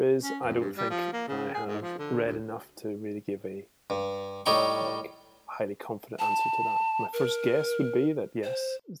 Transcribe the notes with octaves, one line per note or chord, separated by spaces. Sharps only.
C#4
F2
G2
G3
F3
A#3
C#3
G#4
G#2
F3
D3
D2
G2
A2 G3 D#4 C#5 G5 C#6
A5
A#4
C5